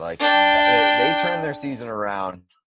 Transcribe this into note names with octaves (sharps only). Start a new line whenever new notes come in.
D4 G5